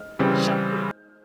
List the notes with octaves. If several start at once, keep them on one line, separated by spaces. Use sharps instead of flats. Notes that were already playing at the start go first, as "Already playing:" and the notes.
C#3 E3 G3 C4